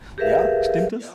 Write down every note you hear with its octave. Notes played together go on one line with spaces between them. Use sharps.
G4 G#4 A#4 B4 E5 F5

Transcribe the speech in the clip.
Ja. Stimmt das?